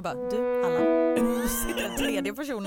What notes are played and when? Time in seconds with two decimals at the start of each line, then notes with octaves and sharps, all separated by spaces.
0.11 B3
0.78 E4
1.17 A#3
1.63 A#2
1.97 C#4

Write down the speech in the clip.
bara, du Allan. Och så sitter en tredje person